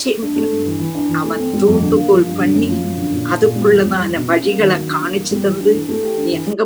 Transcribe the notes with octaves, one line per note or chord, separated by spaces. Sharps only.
D4
A3
G2
E3
E3
D4
E3
A3
C4
G3
F2
D3
A#3
F3
G2
D3
F#2
F3
F#2
D3
A#2
A#3
A#2
G3
E2
G3
E2
B2
C#4
A#3
D#3
F#3
D4
A#3
E3
G3
E3
D4
E3
A3
G4
D4
E3